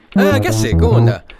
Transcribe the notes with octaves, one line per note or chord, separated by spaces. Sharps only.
G3
G#2
A2
E2
A#2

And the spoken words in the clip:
Ah, ¿qué hace? ¿Cómo anda?